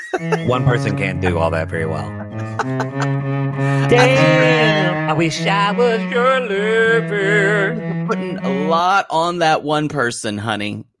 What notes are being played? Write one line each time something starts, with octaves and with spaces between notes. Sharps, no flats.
E3
C#3
F#2
G#2
A2
C3
C#3
C#3
C#3
D#3
E3
F#3
F#3
E3
E3
E3
F#3
F#3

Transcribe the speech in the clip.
one person can't do all that very well Damn. I wish I was your lover. You're putting a lot on that one person, honey.